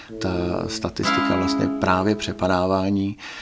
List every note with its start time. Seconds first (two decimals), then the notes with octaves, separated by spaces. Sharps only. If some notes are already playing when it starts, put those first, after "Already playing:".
0.10 A2
1.03 G#3 C#4 E4 F5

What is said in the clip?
ta statistika vlastně právě přepadávání